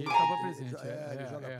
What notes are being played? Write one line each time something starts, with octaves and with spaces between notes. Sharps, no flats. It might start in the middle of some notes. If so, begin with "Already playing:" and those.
G#5 A#5 D6